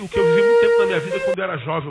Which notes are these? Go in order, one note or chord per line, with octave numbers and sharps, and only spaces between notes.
A#4
C5